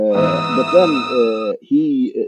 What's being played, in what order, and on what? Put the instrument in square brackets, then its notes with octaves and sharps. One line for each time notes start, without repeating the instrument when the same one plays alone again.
[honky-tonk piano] G#2 E3 B3 [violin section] D#6 E6